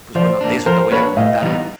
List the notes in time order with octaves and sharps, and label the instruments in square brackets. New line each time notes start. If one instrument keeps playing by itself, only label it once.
[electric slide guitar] F3 [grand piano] C5 D5
[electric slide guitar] A#3 D4
[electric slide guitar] F3 [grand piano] A#4 C5
[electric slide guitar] A#3 D4 [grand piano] B4 C#5
[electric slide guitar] A2 [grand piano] D#5 F5
[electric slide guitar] E3 G3 B3 D#4